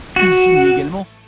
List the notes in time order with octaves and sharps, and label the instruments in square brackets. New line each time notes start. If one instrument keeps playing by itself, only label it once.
[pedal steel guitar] F#4